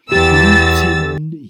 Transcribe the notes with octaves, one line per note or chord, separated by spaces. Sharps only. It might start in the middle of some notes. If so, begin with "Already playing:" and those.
E2 G4 E6 A6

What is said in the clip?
blüht sie nun